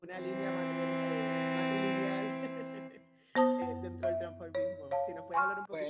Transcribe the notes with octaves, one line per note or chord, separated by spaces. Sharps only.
E3 C4
B3 C5 A5 D#6
F#2
E5
C#5
C#5 F5 A5
G#5 C6 C#6 F6